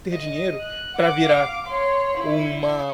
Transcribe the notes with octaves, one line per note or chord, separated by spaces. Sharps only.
D#5
F#6
F#5 D6
F5 D6
C#5 C6
E4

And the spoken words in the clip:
ter dinheiro para virar uma,